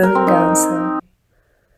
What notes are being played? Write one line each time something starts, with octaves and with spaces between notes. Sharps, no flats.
A#4
C4
D#4